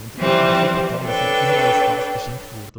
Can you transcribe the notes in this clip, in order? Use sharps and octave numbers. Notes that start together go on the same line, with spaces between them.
E3 F3 G3 C4 G4
D4 A4 B4 C#5 G5